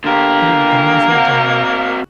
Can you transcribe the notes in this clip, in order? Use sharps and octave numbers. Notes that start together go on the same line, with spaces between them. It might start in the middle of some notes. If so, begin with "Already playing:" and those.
D3 A#3 G4
C4 F#4